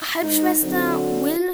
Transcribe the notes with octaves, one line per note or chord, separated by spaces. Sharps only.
G#2 D#4
D3 F#3 C4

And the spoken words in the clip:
Halbschwester Will